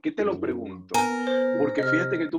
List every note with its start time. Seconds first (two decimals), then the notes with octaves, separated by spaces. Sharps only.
0.20 F#2
0.94 B3 A#4 G#5
1.27 C5
1.78 C3 D#5 F6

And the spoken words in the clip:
qué te lo pregunto? Porque fíjate que tú